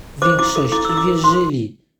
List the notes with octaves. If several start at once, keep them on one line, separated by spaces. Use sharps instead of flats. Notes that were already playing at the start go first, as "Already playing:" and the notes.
C5 D6
E4 D6
A4 D6
E4 D6
E4 E6
D6
A#4
C5 C6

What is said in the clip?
w większości wierzyli